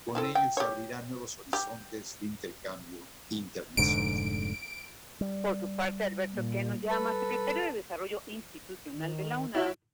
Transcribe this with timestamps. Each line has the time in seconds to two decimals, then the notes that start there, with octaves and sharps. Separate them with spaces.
0.15 C4 E4 A4
0.35 G5
0.57 G4 C#5
1.53 G4
3.77 F1 G#2 D3 D7
5.21 G3
6.35 A#2
6.91 A4 B4
8.93 D#3
9.55 E4 F#4 C#5 E5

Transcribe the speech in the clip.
con ello se abrirán nuevos horizontes de intercambio internacional. Por su parte, Alberto Queno Llama, secretario de Desarrollo Institucional de la UNAM,